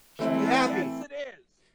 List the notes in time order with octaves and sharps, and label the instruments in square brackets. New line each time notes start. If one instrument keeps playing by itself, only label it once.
[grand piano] E3 A3 C4 E4